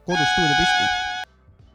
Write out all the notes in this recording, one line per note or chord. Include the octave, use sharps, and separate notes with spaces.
F#5 G#5